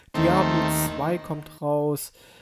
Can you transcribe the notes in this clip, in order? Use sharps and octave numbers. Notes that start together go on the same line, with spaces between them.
D#2 D#3 A3 C4